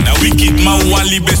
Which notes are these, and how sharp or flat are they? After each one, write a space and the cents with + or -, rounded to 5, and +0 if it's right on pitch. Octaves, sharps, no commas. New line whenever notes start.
D4 +30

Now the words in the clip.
Na wicked man wan libe